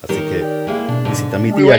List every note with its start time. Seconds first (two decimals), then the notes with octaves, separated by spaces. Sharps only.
0.09 D#3 G4 A#4 C#5
0.41 D5 G5
0.67 G#3 A#3 E4
0.89 B2 D4
1.05 G#2 D3
1.31 D4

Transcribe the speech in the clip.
Así que visita a mi tía.